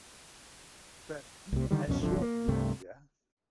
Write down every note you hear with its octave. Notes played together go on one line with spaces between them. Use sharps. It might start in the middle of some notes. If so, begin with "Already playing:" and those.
C2 C3
D3 D#3 G3
C2 F2 B2 C#4
G1 C2 D3 F3
A#3
C2 G2 C3 A3